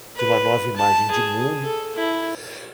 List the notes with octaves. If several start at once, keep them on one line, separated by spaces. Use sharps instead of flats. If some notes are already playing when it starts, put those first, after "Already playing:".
B4
A5
G#4
A4
E4